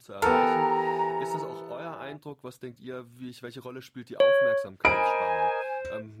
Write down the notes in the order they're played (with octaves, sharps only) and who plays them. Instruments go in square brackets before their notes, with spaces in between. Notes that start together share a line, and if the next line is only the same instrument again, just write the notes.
[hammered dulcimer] E3 G4 [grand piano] B3 A4 [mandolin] A#4 [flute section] A#5
[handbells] C#5
[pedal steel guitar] A#4 D#5 B5 [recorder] C5 [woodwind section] G#5 [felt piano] D7